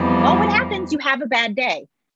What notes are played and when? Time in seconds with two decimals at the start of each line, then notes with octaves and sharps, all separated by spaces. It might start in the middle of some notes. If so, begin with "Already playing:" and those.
Already playing: F2 E3 G3 B3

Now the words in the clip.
Well, what happens? You have a bad day,